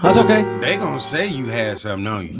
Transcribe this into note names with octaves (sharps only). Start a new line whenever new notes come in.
A2 F#3 G4 A#4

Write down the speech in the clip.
That's okay. They gonna say you had something on you.